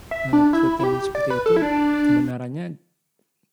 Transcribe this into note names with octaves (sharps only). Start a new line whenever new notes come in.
E5
D4
E4
E4
G4
D5
B4
A4
E4
D4